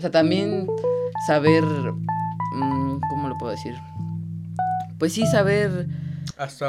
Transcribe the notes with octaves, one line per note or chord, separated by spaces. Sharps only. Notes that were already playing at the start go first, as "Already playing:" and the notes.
A2 E3 D#4
E4
F#4
A4
B4
A5
A2 E3 B5
A5
B5
A5
F#2 D#3 B5
A5
G#2 E3
F#5
F#2 C#3 E3 E5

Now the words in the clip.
sea, también saber, mm, ¿cómo lo puedo decir? Pues sí, saber, ¿Hasta